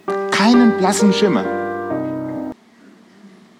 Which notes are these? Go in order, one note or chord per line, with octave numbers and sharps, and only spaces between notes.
G3 G4
G2 G4
G3 A#4
G2 F4
C2 D#4
C3